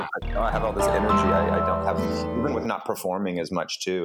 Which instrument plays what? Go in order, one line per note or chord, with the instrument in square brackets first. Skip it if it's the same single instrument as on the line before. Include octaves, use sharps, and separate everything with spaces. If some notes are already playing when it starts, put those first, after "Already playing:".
[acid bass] D#1 [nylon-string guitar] A#2
[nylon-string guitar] D#3 F#5 G#5
[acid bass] B1 [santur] G3 A3
[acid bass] E2 [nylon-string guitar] G3 G#3 D5 [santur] C5 C6 E6
[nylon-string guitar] A3 B3 D#4